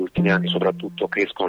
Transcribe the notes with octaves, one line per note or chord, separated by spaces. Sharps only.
F3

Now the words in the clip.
ultimi anni, soprattutto crescono